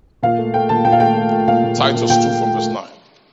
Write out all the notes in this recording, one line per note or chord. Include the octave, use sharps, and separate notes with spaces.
A#2 F5
A3
A3 G5
A#2 A5
A#2 G5
F5
A3 G5
A3
A3
A#2 F5
A#2
A#2
A#2
A#2 G5
A#2
A3
A3